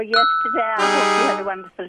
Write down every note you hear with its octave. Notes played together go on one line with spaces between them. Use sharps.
E6 F#6
G3 D#4 G#4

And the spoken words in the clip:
yesterday. I hope you had a wonderful